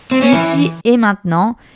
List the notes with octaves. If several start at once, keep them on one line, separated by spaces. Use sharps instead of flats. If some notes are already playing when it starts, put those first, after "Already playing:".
C4
C#4
E3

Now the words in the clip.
ici et maintenant,